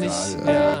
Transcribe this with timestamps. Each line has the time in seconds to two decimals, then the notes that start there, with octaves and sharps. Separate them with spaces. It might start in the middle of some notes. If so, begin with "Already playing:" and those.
Already playing: D4
0.47 D4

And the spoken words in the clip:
nicht- also ja.